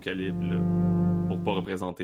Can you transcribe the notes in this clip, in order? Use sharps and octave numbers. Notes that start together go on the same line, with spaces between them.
G1 F3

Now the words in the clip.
calibre là, pour pas représenter